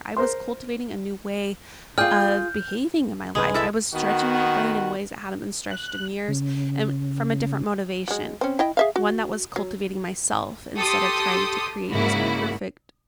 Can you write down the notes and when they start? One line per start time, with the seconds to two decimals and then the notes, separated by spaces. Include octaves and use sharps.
0.17 A#4 C5 C6
1.98 F4 G#4 D5 G5 F6 G6
3.35 C2 G#3 G#4 B4
3.54 E4 A4 E5
3.93 D#3 B3 F#4
5.71 F#6
6.28 C#3
8.08 F#3 G#3
8.41 C4 C#4
8.59 E4 D#5 G5
8.77 G#4 E5 F5
8.96 F#4
9.56 F#3
10.77 G4 A4 C6 D#6
11.91 G#2 C#3 A#3 E4 F#4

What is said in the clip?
I was cultivating a new way of behaving in my life. I was stretching my brain in ways that hadn't been stretched in years and from a different motivation one that was cultivating myself instead of trying to create this perfect